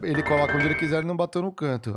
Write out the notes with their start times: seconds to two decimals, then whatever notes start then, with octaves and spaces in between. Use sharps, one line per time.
0.14 A6
0.26 C7
0.37 C7
0.49 G6
0.60 C#7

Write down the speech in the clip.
Ele coloca onde ele quiser, ele não bateu no canto.